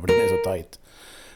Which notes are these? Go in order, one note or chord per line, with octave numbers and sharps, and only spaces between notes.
A#4